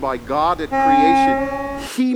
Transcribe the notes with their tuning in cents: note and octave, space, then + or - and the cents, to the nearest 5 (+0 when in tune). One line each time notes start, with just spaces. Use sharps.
C#4 -45
C#4 +10